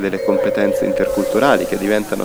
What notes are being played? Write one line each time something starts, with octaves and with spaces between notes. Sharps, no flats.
A#4 C5 C#5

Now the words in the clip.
delle competenze interculturali che diventano